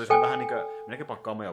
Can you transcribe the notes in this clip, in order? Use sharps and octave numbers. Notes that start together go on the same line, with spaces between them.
A4 G5 G#5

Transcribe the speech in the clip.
olisi semmoinen vähän niin kuin, minäkin kamoja